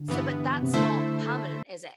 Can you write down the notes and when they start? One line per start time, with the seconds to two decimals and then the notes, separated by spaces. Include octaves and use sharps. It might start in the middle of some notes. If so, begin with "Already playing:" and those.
Already playing: D3
0.08 G2 E3 B3
0.63 C3
0.73 D3 A3 E4 A4 C5 E5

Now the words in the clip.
So but that's not permanent is it?